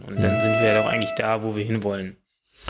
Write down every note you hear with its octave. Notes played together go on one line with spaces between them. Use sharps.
E5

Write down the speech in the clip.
Und hm. dann sind wir ja doch eigentlich da, wo wir hinwollen.